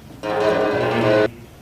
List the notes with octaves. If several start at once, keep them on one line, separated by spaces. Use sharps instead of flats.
G#2
A2
G#2
F#2
G#2
A#2
A2
A2
G#2